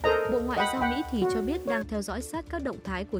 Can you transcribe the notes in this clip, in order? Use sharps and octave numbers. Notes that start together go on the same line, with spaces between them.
A4 A#4 C5 D#5 A#5
D#5 F#5 G5 B5
F#5 G5 B5
F#4
C#5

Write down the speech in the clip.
Bộ Ngoại giao Mỹ thì cho biết đang theo dõi sát các động thái của